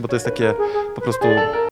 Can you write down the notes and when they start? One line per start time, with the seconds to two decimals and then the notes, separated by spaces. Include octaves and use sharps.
0.09 F#4 C#5
0.25 B4
0.42 A#4
0.57 G#4
0.73 G#4
1.00 B4
1.10 C5
1.21 G#4 D5
1.37 A4
1.53 A#4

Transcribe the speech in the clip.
bo to jest takie po prostu